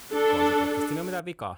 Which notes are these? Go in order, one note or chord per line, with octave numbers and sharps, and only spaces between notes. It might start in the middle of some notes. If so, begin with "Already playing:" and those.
D4 A4